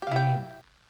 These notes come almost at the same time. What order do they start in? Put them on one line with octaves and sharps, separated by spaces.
G4 F5 E4 G5